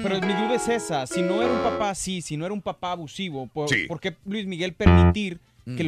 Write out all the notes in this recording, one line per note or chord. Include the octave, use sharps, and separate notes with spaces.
F#4
E4 G#4 A#4
E4 F4 C#5
F2 C#4 E5
F2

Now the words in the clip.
Pero mi duda es esa. Si no era un papá así, si no era un papá abusivo, ¿por, Sí. por qué Luis Miguel permitir que Mm.